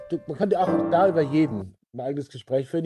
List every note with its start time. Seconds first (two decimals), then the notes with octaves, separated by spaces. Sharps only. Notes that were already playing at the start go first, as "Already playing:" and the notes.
Already playing: C5 D5
0.60 C#5
0.66 A1 G2 E3 C5 D5